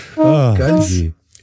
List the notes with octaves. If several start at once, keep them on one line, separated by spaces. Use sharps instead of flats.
D#4
D#4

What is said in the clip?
Ach, Ganz je.